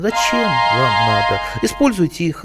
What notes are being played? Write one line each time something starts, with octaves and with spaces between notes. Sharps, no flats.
D#5 F5 G#5 A#5 C6